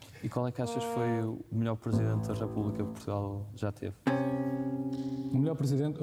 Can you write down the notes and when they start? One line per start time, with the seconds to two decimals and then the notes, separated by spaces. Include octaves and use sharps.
0.63 A#3
1.93 A1
4.07 C3 C#4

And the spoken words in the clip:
E qual é que achas foi o melhor presidente da República que Portugal já teve? O melhor presidente?